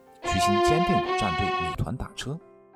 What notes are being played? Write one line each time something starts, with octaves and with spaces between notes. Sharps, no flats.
F4
F#4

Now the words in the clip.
徐新坚定地站队美团打车。